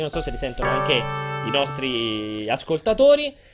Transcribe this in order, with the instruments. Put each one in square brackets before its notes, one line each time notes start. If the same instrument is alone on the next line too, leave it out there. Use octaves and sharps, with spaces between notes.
[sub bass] E1 [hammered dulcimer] F#5
[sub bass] C#3 [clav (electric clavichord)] G3 C#5 [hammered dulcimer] G4 D5 [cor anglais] A4